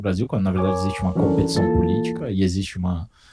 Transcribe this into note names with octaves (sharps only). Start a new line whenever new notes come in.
A#4 C#5 G#5 D6
E3 F#3 C#4 D4 A4 A#4
E3 A#3 F4 A4 A6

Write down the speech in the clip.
Brasil, quando na verdade existe uma competição política e existe uma,